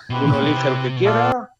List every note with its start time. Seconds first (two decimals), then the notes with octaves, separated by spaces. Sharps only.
0.10 B2 C4 E4 G4 B4
0.22 A#2
0.33 A#2
0.45 B2
0.57 C3
0.96 B2
1.04 A#2 F4 A4 D5 F5